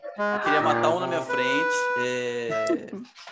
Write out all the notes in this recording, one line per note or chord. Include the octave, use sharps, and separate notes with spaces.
G#3
G4
A#2
C3
B4
E5